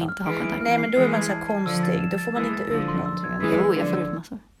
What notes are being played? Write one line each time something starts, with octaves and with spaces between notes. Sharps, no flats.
F6
E3 G#3 D7
D7
F6
C7
E3 G#3 C7
G#6
A5
A5
D3 F3 E6
A6
E7
A6
E3 G#3 E6
A6
D3 F3 E6
C6
E6
G#6
E3 G#3 E6
E6
D3 F3 E6
E6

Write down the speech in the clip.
inte ha kontakt Nej med men någon. då är man så konstig. Då får man inte ut någonting. ändå. Jo, jag får ut massor.